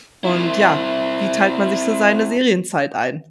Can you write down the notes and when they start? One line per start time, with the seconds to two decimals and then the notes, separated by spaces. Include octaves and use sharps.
0.24 C4 E4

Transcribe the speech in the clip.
und ja, wie teilt man sich so seine Serienzeit ein?